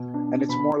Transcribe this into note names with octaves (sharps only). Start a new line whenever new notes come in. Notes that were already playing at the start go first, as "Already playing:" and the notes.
Already playing: B2
D4
B2 B5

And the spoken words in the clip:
And it's more